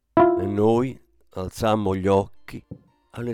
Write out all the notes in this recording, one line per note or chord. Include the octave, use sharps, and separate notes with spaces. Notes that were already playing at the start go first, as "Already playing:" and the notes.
E4 F4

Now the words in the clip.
E noi alzammo gli occhi alle